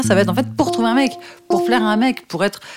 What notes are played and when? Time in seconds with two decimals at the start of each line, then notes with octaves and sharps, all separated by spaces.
0.04 A2
0.67 F4
1.50 F4